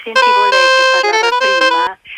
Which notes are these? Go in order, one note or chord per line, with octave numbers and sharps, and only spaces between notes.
C5
B4
C5
G#4
A4
A#4
B4
C5
C5
B4